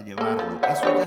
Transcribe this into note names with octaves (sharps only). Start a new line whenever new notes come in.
A#3 A4
F3
C5 E5 F#5
D4 G4 C#5